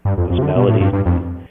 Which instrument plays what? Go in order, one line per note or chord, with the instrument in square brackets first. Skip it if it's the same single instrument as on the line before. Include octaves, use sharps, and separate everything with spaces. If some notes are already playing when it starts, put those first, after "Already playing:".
[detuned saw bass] G2
F2
F2
C3
D3
B2
A2
G2
G2
F2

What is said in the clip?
those melodies, and